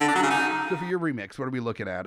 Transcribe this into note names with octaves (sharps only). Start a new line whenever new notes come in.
D3
D4
F#3
C#3
D#4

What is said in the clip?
So for your remix, what are we looking at?